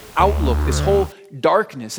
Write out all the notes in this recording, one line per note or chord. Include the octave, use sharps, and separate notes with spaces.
D2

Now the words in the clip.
outlook, this whole darkness.